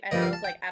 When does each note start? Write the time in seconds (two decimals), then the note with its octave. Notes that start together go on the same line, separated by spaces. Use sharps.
0.11 G2 D3 F3 A#3 D#5
0.22 F5
0.33 A5
0.44 G5